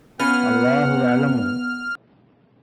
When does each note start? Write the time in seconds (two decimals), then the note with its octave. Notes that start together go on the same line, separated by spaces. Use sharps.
0.19 B3 C#4 F4 B4 F#5 F6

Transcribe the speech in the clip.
الله يعلمهم.